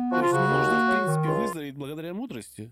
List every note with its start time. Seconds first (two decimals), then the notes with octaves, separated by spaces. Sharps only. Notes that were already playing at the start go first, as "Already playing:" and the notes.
Already playing: B3
0.12 F3 F#4
0.22 F4
0.31 C#3 F#4
0.50 D#2
0.69 A#3
0.88 F#3
1.07 D#3
1.26 C#2 F4